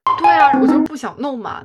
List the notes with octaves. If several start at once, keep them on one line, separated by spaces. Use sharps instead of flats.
C6
G#5
G#5
C4
D#4